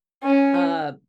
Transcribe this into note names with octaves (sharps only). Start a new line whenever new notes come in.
C#4